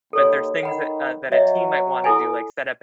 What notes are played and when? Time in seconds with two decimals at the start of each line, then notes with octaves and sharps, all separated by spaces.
0.13 D#2 A4 C#5
0.63 D#3 F#5 B5
1.32 F#3 C#5 D#5 E5
2.04 E4 A4 G#5